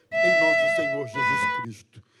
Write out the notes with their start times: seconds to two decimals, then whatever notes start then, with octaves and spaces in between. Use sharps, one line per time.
0.15 E5
1.16 B4